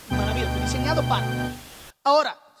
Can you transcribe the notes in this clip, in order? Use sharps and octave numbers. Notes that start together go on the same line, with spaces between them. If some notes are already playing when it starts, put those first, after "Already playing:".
D2 B2 G5 G6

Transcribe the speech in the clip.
Mana vida, fue diseñado para. Ahora,